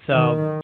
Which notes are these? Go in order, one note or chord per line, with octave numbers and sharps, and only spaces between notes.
D#3